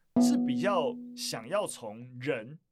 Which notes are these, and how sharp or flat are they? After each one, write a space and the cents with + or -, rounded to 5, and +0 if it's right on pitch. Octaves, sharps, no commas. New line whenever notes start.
B3 -20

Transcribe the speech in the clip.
是比较想要从人。